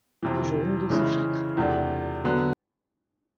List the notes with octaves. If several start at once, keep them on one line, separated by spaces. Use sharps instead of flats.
F2 C3 E3
C#3 E3 G#3 C#4 E4
E2 C3 F3 A3 D4
D3 F#3 B3